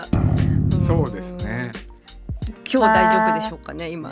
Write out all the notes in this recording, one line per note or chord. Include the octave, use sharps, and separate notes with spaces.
D1 G1
A3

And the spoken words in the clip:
ん。そうですね。今日大丈夫でしょうかね今。